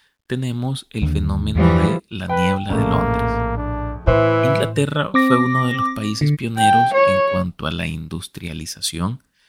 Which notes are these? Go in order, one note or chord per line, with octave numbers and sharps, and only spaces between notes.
D#2 D3
E2 E3 F3 G3
B4 G5
A#1 F2 A2 C#3 A3 A#3
D4
A2 E3 E4 C5
C4 D6 A#6
D3
G5
C#5